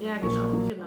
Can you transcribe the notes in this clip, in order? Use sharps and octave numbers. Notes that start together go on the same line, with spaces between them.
A#1 A#2 F#3 A#3 C#6
A#2 F#3 A#3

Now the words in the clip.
Ja, genau, genau.